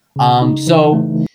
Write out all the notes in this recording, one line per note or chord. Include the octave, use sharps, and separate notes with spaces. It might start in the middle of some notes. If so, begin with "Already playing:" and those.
C#3
D#4
E3
A3